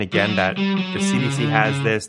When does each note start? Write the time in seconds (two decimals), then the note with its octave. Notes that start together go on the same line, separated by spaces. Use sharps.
0.14 F3
0.18 F#3
0.57 G3
0.78 F#3
0.98 G3
1.18 C#3
1.38 D3
1.64 C#3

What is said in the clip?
again, that the CDC has this,